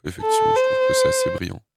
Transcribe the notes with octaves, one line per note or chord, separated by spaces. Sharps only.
A4
C5